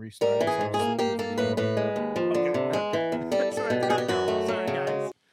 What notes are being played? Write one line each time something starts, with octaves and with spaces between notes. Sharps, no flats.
G3 A#4
E3
G#4
G#2
G#4
A#3
A#3 G4
A#3 A4
A2 B4
A2 B4
G#3
D#2
F3
D3
C3
G#3
E3
E2
G3 A4
G3
A4
B2
G4
B3 G#4
G4
F#2 F#4
A3
F#3
C#3
G#3